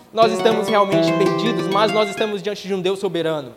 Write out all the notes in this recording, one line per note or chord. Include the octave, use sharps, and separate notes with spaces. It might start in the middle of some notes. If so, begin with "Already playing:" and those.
F#3
F#5
G3
C#6
E3
C5
G4
D5
D5
C#6
F5
G#5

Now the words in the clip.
nós estamos realmente perdidos, mas nós estamos diante de um Deus soberano.